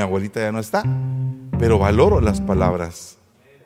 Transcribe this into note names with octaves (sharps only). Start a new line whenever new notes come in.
C3
F2 C#3 F#3
C2 F2
G3
D#2 D3 A#3